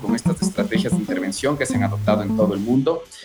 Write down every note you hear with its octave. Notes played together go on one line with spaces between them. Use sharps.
G#3 A#3
E3 F#3
F#3 G#3
G3 A3
F#3 G#3
F3 G3
B3 C#4
C4
G#2 A3 B3
G3 A3
A3
F#3 G#3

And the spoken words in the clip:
con estas estrategias de intervención que se han adoptado en todo el mundo,